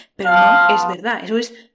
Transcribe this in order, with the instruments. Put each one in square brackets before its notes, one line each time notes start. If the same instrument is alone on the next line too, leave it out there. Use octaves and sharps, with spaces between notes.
[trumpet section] B3 F4 F5 A5